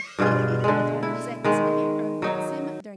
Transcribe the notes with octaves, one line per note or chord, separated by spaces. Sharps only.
G2 B2 F4 G#4
D3 G#3
E4
D#3 G#3
F#3 D#4